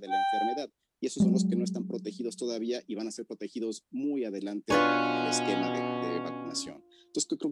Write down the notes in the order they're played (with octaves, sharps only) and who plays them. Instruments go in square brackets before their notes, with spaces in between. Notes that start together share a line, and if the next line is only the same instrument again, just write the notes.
[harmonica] G5
[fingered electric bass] F#3 G#3
[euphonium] B2 [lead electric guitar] C#4 G#5 [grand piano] D4 [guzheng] F4 B4 C#5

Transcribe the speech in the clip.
de la enfermedad. Y esos son los que no están protegidos todavía y van a ser protegidos muy adelante en el esquema de, de vacunación. Entonces, que